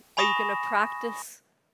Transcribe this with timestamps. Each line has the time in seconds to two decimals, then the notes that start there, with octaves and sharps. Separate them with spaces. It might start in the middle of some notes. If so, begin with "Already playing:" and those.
0.17 G#5 B5 C#6 D#6 A#6 E7